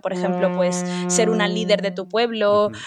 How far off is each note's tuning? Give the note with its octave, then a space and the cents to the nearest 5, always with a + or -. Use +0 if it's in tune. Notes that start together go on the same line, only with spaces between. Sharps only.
F3 +40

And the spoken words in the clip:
por ejemplo, pues ser una líder de tu pueblo